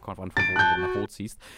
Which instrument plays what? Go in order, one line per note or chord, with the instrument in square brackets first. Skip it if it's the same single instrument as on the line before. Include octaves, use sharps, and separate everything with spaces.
[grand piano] A6 D7
[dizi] A5 [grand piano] F#6 G6
[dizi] F#4